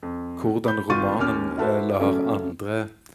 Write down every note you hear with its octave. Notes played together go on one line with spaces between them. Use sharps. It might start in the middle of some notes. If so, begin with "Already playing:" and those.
F2
B5 G6
G#1 F4 C#6 A6 D#7
D#2 C#4 D6 F6
E4 F#4 A4 B4 C5
C#3 F#3 A3 C#4